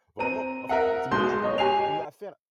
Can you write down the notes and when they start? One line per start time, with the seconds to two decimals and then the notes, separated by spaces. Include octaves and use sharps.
0.19 C4 A#5 D#7
0.69 A#4 E5 F#5
1.11 B1 B2 G#3 C6 G6
1.43 C#5 D#5
1.58 G4 G#5 C7 F7